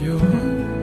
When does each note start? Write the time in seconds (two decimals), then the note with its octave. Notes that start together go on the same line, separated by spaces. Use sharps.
0.23 F#3
0.33 A#3
0.43 C4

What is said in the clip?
yo,